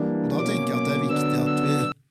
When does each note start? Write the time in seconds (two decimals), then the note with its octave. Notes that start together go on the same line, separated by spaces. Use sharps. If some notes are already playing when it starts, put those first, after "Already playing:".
Already playing: E3 G3 A#3 D4
0.38 B2 F#3 A#3 C#4 D6
0.74 D6
1.09 D3 F#3 B3 D4 E6
1.46 E6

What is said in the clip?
Og da tenker jeg at det er viktig at vi